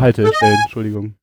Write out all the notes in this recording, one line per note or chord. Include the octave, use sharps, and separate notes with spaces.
A4
D#5
G#5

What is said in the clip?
Haltestellen, Entschuldigung.